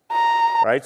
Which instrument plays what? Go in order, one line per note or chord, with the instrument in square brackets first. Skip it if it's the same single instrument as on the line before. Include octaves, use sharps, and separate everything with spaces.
[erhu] A#5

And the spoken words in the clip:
Right?